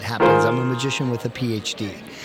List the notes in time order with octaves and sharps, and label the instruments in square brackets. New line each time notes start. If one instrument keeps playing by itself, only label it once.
[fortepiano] D#3 F4 G#4 A#4 C5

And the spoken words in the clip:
happens. I'm a magician with a PhD.